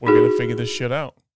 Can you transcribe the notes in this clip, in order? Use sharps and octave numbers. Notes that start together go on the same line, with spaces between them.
D#4 E4 F#4 G#4 A4